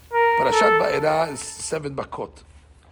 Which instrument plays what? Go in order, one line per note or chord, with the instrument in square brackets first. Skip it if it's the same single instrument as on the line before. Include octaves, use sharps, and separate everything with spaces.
[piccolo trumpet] A#4
A4